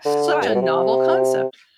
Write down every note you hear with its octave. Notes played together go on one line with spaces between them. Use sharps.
D3
G2
A2
B2
C3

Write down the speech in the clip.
Such but, a novel concept.